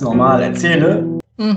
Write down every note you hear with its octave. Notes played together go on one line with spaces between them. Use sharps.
A#2 F#3 B3 E4
E3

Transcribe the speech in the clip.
normal erzähle, mhm.